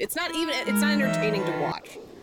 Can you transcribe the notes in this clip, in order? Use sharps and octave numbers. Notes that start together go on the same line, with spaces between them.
E4
G#3 A#4
E3 F#3 D#4 E5
D#3 E3 F4 A4 B4